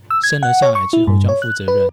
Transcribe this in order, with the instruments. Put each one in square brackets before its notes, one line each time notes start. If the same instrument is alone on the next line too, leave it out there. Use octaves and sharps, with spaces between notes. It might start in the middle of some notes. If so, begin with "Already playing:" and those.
[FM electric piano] E6
G#6
F#5
C#5
C#6
E4
G2
C#5
F#6
B4